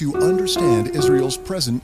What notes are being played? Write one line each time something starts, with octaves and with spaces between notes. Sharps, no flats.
F#4
F4
F#4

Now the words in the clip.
you understand Israel's present